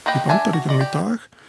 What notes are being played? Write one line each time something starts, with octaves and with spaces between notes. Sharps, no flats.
A#3 G4 B4 D#5 G5
D4 E5 G#5 A5
F#4
D5 D#5
G4